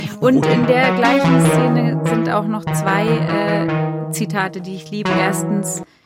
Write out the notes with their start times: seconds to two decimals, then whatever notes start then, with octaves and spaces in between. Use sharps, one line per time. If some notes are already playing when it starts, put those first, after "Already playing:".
Already playing: G#3
0.42 D#3
0.63 E3
0.83 F#3
1.04 C#4
1.24 E3
1.44 D#3
2.05 E3
2.67 D#3
2.87 E3
3.07 D#3
3.28 E3
3.47 E3
3.68 D#3
5.05 F#3
5.10 E3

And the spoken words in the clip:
Und in der gleichen Szene sind auch noch zwei äh, Zitate, die ich liebe. Erstens,